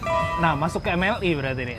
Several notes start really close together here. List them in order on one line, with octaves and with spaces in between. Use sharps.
D6 E5 B5 D#5